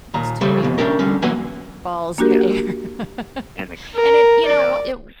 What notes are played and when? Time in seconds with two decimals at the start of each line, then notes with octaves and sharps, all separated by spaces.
0.14 D#2 A#2 A#5
0.41 C#3 G3 A3 C5
0.63 F2 B2
0.78 A3 C#4 D4 G4 A#4
0.99 D3 G3 C#4
1.22 E2 F#3 A#3 B4 F#5 G#5
2.18 A#3 D4 F#4 G4 A#4
3.94 A#4
4.46 D5